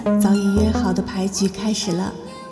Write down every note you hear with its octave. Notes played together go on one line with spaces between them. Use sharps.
G#3
F6
E2
B3